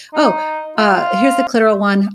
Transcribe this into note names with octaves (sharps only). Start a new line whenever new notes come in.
D#4
F4
F4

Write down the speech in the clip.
Oh, uh, here's the clitoral one.